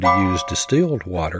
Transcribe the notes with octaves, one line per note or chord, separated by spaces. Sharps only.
C#5 F5 G5 B5 D6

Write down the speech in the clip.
to use distilled water.